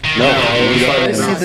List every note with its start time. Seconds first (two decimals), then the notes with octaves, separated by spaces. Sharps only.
0.05 D#3
0.22 D#3
0.38 C3
0.55 C3
0.73 D#3